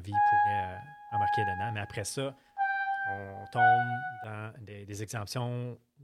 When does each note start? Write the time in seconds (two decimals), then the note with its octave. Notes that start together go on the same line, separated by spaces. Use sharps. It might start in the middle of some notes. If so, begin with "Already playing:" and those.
0.14 G#5
1.12 G#5
2.59 G5
3.57 F#5